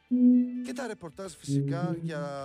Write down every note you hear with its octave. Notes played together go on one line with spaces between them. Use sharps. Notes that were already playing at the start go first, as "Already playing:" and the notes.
B3
C#3
E3